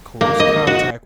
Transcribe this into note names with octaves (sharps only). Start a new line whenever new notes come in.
A#3
D#5
F#4